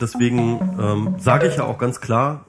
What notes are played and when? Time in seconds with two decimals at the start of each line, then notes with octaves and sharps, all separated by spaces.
0.15 B3
0.38 D#3 F5
0.61 F#3
0.84 D3
1.06 F#3
1.29 D3 D#5
1.41 B4
1.51 D3 D#5
1.62 F#5